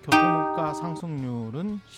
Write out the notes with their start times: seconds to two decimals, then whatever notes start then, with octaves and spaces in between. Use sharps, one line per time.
0.12 D#4 G4 G5